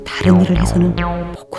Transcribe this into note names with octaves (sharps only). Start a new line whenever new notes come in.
G2
A1
F3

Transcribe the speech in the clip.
다른 일을 해서는 먹고